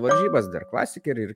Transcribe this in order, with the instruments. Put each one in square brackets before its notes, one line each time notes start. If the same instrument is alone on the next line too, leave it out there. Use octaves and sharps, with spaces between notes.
[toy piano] C#5 D6